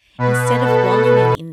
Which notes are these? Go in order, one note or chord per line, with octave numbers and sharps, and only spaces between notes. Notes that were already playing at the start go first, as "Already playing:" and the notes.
B2 B4
A4